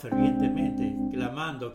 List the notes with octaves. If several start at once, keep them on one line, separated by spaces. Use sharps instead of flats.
C2 G#3 C4 D4 G5